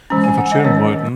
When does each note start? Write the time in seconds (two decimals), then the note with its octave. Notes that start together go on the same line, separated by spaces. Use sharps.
0.10 E3 G#3 C#4 A#5
0.24 G#5
0.38 F#5
0.52 D#5
0.65 D#3 G#3 C#4 C#5